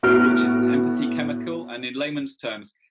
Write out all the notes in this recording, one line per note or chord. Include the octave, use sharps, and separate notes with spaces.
A2 B3 F#4 F6 D7